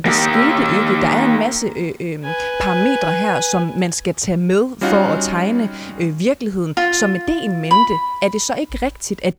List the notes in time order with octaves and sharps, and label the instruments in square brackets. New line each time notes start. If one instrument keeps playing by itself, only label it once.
[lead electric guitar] A#3 G4
[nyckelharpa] B4 G#5
[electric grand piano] G3 C#4 D#4 F4 F#4
[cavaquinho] F4
B5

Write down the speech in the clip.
det skete ikke. Der er en masse øh, øh, parametre her, som man skal tage med for at tegne øh, virkeligheden. Så med det en mente, er det så ikke rigtigt, at